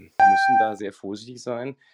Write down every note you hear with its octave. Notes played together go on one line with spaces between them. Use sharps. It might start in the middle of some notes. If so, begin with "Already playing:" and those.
G5